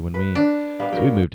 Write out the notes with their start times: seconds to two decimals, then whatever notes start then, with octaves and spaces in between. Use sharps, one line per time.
0.14 B4
0.35 D4
0.79 G3 A#3 B3
0.92 F#3 A#4 G5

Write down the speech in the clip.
when we so we moved